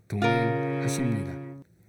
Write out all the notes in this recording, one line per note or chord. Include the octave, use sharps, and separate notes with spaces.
C#3 F4 A#4